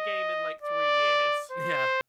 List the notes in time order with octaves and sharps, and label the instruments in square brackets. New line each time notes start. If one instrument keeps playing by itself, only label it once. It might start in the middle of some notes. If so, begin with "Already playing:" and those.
Already playing: [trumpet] D#5
D5
C5